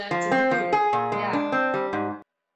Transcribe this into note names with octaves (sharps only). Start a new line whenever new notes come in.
F3
C4
F3
G#4
A#2
G#3
D4
C4
G3
G#2